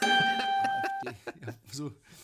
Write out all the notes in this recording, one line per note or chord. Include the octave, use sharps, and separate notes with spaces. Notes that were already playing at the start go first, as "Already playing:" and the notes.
G5